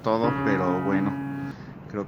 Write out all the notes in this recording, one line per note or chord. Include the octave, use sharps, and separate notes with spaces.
C#3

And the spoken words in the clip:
todo, pero bueno, creo